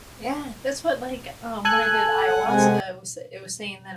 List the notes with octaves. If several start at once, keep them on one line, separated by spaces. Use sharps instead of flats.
A4 G#5 F#6
F#5
C3 G#3 G#5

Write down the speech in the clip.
Yeah, that's what like um, when I did ayahuasca, it was it was saying that